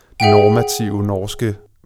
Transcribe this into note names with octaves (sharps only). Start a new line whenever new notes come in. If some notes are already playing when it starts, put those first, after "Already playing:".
G#4 E5 F#5 G5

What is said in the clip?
normative norske